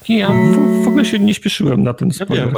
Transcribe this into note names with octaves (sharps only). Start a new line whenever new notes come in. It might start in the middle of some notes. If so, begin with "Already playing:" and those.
F#3 A3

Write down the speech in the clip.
Ja mhm. w, w, ogóle się nie śpieszyłem na ten spoiler.